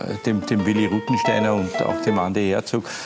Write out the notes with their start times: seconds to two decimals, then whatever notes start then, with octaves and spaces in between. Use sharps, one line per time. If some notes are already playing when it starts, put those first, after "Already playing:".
0.09 A4
0.26 D4
0.42 D4
0.59 A#4
0.76 A#4
0.91 A#4
1.07 A#5
1.25 E5
1.41 A#4
1.57 A#4
1.74 E5
1.90 E4
2.07 A4